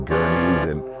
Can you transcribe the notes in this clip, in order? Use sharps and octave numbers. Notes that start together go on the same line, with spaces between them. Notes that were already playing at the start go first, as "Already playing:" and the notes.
E3 F3 C#4 F4 C#5 D5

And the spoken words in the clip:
gurneys and